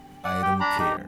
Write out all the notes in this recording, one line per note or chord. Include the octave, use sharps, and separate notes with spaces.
D5 F#5
G4 G5
D4 A#5 B5
D#4 G4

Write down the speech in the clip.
《I Don't Care》。